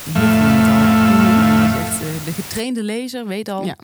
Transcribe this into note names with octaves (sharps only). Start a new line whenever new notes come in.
F2 A2 A3 E5 F5